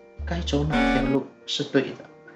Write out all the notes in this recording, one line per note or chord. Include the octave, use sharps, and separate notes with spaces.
D2
D#1 A#3 C4 C#4 G#4 D5 F#5 D6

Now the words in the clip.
该走哪条路是对的？